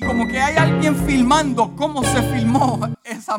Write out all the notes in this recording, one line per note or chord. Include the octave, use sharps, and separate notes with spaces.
C2 F#2 A#3 B6
C#3 F3 G#4 A#4
A1
C#2 A#2 D3 C#5 G5